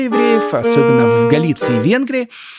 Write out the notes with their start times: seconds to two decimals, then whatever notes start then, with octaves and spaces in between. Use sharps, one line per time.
0.11 D4 G#4
0.64 A#3
1.61 D#3 G3 B4